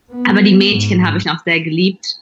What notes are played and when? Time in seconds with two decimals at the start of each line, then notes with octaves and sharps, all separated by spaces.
0.11 B3
0.70 G#2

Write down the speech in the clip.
aber die Mädchen habe ich noch sehr geliebt,